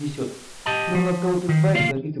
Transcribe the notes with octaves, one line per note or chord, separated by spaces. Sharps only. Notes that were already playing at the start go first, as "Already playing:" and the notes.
G4 D#5 A5
F3
D#3
A#3 F4 F5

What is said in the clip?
несет. Нужно от кого-то избавиться, зажгите